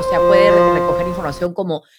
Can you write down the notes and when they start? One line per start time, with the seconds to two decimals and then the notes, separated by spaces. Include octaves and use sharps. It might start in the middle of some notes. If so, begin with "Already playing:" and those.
Already playing: C5
0.16 F3
0.47 F3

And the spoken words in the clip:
O sea, puede recoger información como